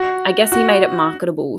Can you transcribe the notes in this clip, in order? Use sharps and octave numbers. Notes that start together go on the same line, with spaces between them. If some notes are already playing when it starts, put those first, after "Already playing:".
Already playing: F#4
F#4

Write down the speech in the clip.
I guess, he made it marketable.